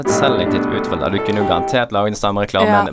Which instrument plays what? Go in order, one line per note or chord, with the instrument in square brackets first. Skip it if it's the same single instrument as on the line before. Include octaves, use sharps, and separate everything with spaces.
[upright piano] B1 A2 G3 E4 G4 [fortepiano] B3
[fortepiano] D4
B3
A4
A4
G4